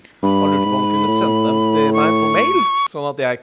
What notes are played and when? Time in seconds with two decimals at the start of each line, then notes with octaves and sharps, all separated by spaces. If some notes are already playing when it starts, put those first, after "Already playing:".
0.23 G2 B5
0.65 G#2
1.08 A2
1.93 C#6